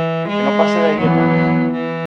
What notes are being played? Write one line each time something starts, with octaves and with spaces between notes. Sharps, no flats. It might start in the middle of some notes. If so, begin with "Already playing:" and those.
Already playing: E3
G#3
E3 F#3 B3
E3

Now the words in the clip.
que no pase de ahí, hermanos.